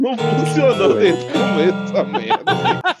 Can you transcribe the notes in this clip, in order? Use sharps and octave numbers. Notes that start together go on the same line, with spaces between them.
A#2 D3 D#3
G#2 E5
B2 B5
C2 F2 G3 D#4 G4 F5
B1 F2 C3 F5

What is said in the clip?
Não funcionou Foi. desde o começo essa merda.